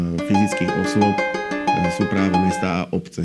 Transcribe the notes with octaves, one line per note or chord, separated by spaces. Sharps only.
D4
G#5
C5
G#4
D4
G#5
C5
G#4
D4
G#5
C5
G#4
D4
G#5
C5